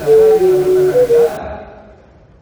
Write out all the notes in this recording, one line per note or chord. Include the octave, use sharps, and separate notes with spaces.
A4
F#4
F#4
B4
A#4